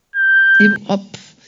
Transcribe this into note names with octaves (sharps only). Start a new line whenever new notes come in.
G6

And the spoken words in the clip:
ich habe